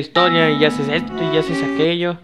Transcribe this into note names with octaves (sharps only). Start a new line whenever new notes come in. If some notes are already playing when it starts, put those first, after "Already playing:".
D2 B3 G#5 E6 A#6
E4 F#4
C#4 G4